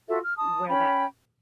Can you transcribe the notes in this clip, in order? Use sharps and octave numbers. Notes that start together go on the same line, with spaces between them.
F4 F#4 A4 E5
F6
A5 D#6
C#4 G5 B5